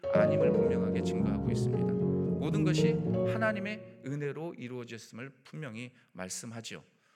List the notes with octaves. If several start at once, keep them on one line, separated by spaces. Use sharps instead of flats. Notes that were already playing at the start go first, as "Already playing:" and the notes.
C#5
G#1 D#5
C#5
F#2 F3 G#3 B4
A#4
F#1
F#2 F3
C#2
B2 G#3
F#1 G#4
F#2 C#3
F1
D#2 D#3
A#1 A#4
A#2 F#3
C#5